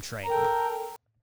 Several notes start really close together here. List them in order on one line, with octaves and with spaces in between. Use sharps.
A#5 A#4 G5 A4